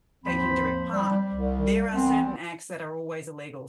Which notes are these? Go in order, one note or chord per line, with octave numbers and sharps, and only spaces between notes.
D#2 G#2 F3 C4 C5 B5
G3
C2
E3 B3 C4